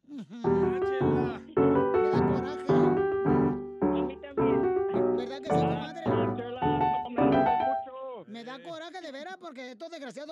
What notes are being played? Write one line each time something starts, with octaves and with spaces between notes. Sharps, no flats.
E2 B2 G3 G4
F#4
G4
F#1 E2 D3 F#4
F#1 F#2 D3 F#4 A4
G4 B4
F#4 A4
F#1 E2 B2 G3
G1 G2 E3 B3 G4
F#4
G4
G4
E1 D2 D3 G3 B3
D2 D3 F#3 A3
C#2 B2 A3 A4
G4
F#4
G4
B1 B2 F#3
F#1 F#2 E3 A3 D5 F#5
B1 A2 G3 B3
E1 D2 D3 A3 F#5 A5
F#5 A5
D2 C#3 G3 B3 D5 F#5
E5 G5
F#5 A5
E5 G5